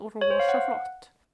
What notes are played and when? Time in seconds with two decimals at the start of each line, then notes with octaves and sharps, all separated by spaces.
0.21 C#5
0.30 C5
0.40 F5
0.49 F#5